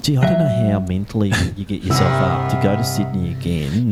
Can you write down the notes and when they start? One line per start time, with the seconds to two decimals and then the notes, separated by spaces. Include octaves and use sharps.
0.23 F#3 E5
1.90 C2 G2 C3 D#3 B3 E4 E6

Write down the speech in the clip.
Gee, I don't know how mentally you get yourself up to go to Sydney again.